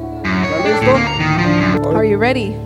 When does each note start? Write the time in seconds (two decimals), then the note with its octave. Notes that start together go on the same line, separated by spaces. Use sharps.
0.25 F#2
0.44 C#5
0.65 D4
0.81 A2
0.94 A#3
1.07 A#5
1.20 D#3
1.38 F3
1.60 F#2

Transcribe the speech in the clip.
¿Está listo? Are you ready?